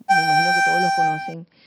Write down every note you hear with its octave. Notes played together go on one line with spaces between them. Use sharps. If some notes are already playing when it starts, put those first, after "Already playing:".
G5